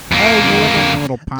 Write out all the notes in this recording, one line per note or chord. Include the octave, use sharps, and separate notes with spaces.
F2 A#3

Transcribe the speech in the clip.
Oh, you, want to do your little podcast?